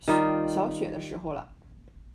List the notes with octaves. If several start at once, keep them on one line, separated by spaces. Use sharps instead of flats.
D#3 G3 D#4 F4